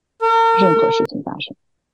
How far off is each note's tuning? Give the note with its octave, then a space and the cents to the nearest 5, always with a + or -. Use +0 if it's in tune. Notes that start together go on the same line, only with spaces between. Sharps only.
A#4 -40